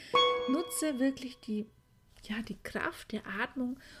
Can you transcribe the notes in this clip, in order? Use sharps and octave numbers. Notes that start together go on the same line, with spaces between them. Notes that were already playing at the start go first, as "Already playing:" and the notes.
B4 C#6